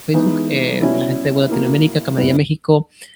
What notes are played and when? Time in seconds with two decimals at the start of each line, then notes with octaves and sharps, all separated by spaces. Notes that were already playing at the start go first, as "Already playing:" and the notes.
0.14 E3 G#3 B3 D#4 G#4
0.82 B2 G3 C#4 E4
1.49 B2 A#3 E4
2.17 G3 B3 E4